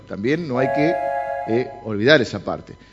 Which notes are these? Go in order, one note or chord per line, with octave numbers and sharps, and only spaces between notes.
C#5 E5 F5 G#5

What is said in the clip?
También no hay que eh, olvidar esa parte.